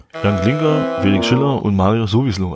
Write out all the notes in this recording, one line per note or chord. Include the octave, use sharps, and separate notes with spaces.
E3
C4
A#2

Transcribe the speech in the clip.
Jan Klinker, Felix Schiller und Mario Sowislo.